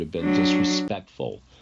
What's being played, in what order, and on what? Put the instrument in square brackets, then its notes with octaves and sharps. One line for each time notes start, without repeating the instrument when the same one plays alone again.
[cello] F#3 D4